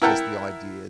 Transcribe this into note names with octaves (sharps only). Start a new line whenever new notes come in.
E4 A#4 F#5 G5 A5